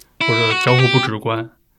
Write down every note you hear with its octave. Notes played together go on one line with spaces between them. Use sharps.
E4
F#4
F#4
G4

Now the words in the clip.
或者交互不直观，